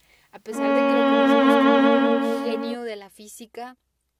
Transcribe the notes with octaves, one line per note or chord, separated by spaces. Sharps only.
A#3 C#4